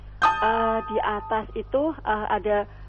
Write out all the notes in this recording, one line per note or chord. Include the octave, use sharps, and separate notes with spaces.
A5 D#6 G6